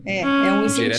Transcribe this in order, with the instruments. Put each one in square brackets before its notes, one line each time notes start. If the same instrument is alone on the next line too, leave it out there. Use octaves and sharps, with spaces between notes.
[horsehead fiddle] C#4